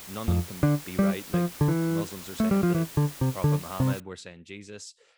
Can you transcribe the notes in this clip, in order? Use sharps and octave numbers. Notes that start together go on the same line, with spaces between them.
F2
D3
G3
F3
D3
E3
A3
G3
F3
E3
D3
C3
D3
C3